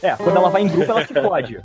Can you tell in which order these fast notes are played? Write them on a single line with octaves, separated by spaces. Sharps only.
G#3 G#4 E4 G3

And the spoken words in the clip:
É, quando ela vai em grupo, ela se fode.